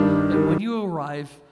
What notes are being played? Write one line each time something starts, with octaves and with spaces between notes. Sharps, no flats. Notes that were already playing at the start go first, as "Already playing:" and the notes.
Already playing: G2 D#3 G3 D4
D#3 G3